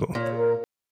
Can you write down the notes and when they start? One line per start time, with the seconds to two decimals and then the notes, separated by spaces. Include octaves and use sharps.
0.15 A#2 C#5
0.31 G#4
0.36 A#4